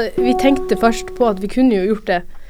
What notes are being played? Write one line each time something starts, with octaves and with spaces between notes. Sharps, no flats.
F#4